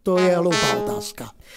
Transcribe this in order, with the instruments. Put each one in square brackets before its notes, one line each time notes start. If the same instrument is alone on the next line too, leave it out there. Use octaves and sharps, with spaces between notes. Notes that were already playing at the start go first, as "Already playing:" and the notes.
[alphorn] F#3 [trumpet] G#3
[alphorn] G#3 [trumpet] A3